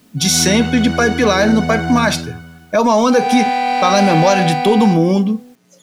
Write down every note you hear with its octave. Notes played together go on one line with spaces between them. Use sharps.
E2 F#5
B3 G5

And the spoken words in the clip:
de sempre de pipeline no Pipe Master. É uma onda que está na memória de todo mundo.